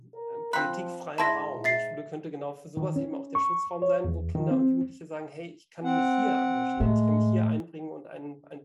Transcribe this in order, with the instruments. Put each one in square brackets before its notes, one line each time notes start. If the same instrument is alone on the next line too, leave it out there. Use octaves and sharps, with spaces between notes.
[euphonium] A#4
[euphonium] F3 [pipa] C4 B5 [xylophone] F#6
[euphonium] G#2 [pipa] E4 B5 [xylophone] A5 C6 A#6
[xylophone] E5 A6 C7
[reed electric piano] D#3
C#4
C#6
C#5
E2
D#3
C4
[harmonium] C4 F#5
[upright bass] A2 [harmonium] G#3 [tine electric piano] A3